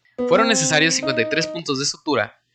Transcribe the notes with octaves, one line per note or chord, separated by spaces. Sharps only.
B3
C4
D#4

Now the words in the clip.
Fueron necesarios 53 puntos de sutura,